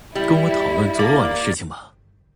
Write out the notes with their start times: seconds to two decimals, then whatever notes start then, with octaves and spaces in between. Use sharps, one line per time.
0.15 G3 E4
0.99 A#3 D5